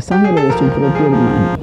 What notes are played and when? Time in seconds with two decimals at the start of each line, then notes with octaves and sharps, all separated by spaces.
0.11 G4
0.24 G#4
0.37 A4
0.50 F3 A#4
0.81 F3
0.95 G#4
1.11 F3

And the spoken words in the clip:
sangre de su propio hermano.